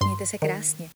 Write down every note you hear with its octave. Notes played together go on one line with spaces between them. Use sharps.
G2 C6
D#3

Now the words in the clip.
Mějte se krásně.